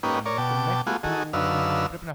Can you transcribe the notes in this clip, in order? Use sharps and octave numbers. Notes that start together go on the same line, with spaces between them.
A#3 C#4 D#4 G4 B4
A#4 C#5 D5
B2 G5 A5 D6
A3 B3 F4 F#4 G#4
D#3 F#4 G#4 A4
F#2 D3 D#4 B4 F5 E6